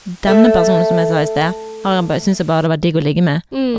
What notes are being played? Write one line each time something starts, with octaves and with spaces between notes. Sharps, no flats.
A3 A4 E5